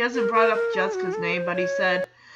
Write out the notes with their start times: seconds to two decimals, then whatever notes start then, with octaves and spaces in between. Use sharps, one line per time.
0.15 A#4
0.34 A#4
0.54 A#4
0.74 A4
0.93 F#4
1.14 A4
1.33 C5
1.53 C#5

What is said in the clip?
hasn't brought up Jessica's name, but he said